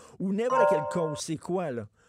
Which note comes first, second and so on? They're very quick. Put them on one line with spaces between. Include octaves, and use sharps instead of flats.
C6 G5 A#5 C5 D5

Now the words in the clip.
ou n'importe quelle cause. C'est quoi, là?